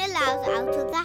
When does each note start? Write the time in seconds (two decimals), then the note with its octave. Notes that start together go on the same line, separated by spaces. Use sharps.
0.21 C5
0.26 B4 C#5 G5
0.46 G4 C5 D5
0.67 G4 C#5 D#5